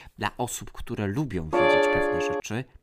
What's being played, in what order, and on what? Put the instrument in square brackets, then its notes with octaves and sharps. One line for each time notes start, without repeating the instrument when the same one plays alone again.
[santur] D4 F4 C#5 [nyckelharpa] G#4 D5
[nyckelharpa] G#4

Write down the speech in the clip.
dla osób, które lubią wiedzieć pewne rzeczy,